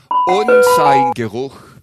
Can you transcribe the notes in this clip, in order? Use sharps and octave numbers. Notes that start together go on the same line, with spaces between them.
B5
F#5
B4
B5
G#5